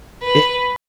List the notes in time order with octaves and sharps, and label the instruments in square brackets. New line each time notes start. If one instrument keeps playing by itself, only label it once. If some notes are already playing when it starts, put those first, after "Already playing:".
[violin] B4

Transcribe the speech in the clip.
it,